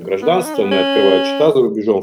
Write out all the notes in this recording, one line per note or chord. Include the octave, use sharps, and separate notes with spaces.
B3
D#4
C#4
B3
C#4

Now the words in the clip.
гражданством, и открывают счета за рубежом,